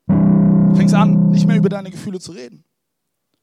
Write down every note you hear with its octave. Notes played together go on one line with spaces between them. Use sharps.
E3 G3 A3 D4